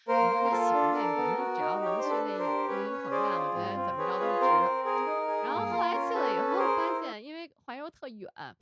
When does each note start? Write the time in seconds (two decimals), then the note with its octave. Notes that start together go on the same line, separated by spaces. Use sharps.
0.08 A#3 A#4 C5
0.30 A#3
0.44 A#4
0.52 F4 A4
0.73 D4
0.95 A4 A#4
1.17 B3
1.38 F#4
1.60 D#4
1.81 G4 C#5
1.98 C5
2.03 D4
2.10 A4 B4
2.25 D4
2.39 A#4 C5
2.46 G4
2.68 C#4 B4 C#5
2.89 C#4
3.11 G#4 C5 D5
3.33 F4
3.54 C4
3.77 C4
3.98 G#4 B4 C#5
4.20 F4
4.41 C4 A#4 C5
4.63 C4
4.85 G#4 A#4
5.06 D#4
5.27 G#4
5.49 A#3
5.71 F4
5.93 C#4
6.14 C#4 A4 B4
6.36 C#4
6.51 B4
6.58 G#4 A#4 C5
6.79 E4